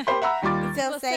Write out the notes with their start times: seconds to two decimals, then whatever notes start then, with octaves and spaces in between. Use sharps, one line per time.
0.07 A#3 G4 C5 B5
0.22 E5 F#5 A#5 B5 E6
0.42 D#2 G3 F4 D6 A6